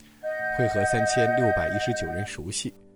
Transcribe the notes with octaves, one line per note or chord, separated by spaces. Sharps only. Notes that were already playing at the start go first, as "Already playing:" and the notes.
D#5 F#5 G6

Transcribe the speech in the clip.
会和三千六百一十九人熟悉，